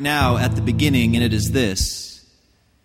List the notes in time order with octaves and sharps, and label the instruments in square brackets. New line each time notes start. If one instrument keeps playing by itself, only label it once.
[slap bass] E2 A2 D#3 E3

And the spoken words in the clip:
now, at the beginning, and it is this